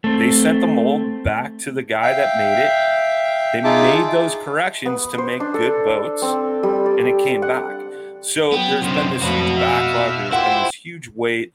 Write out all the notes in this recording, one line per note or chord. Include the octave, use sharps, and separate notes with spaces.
A3 C4
E5 F5 G5
D#4 F4 G#4 E5 A5 D6
B3
C5
D4
A4
C4
G3
D5
F#5
F#3 B3 G5
F#2 C3 C5
F2 A2 F#3 F#4 B4
E5 F5
E4 F4 G4 C5 F#5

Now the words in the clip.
they sent the mold back to the guy that made it they made those corrections to make good boats and it came back. So there's been this huge backlog. There's been this huge wait.